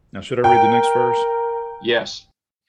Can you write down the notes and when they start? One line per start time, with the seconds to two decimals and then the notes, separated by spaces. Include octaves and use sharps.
0.44 A#4 G5